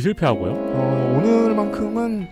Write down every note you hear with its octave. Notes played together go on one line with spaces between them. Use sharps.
G#3 A#3 C4 C#4 E4